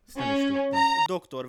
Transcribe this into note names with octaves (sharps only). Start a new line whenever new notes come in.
C#4
A#5